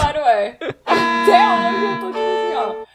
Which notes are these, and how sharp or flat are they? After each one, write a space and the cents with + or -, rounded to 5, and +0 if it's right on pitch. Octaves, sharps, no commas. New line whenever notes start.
A#3 +0 E4 +30
A4 +0 D5 +0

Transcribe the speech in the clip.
Carué? Até hoje eu tô tipo assim, ó.